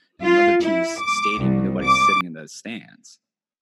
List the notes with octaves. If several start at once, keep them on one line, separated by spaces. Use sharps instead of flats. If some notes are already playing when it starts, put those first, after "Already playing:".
F4
E4
D6
C2
D6